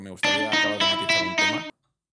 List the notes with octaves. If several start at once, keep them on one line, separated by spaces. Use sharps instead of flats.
D4
D#4
E4
E4
D#4